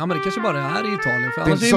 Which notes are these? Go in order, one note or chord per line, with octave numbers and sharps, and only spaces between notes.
G4
F4
G4
A4
A#4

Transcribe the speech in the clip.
ja, men det kanske bara är i Italien. För annars är så...